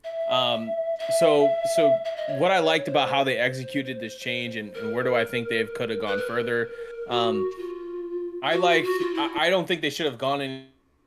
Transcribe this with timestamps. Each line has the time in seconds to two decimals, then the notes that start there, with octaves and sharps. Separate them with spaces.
0.04 E5
0.98 E5
2.05 E5
2.16 D#5
2.27 C#5
2.86 C5
4.75 A#4
6.06 B4
6.17 A#4
7.11 F#4
7.58 F4
8.52 F#4
8.68 F4
8.83 F#4
8.99 F4
9.14 E4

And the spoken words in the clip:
Um, so so what I liked about how they executed this change and, and where do I think they could have gone further? Um, I like. I, I don't think they should have gone any